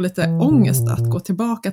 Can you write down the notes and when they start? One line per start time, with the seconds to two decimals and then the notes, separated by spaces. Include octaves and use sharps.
0.22 E3
0.51 C3
0.79 A#2
0.98 A#2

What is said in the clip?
lite ångest att gå tillbaka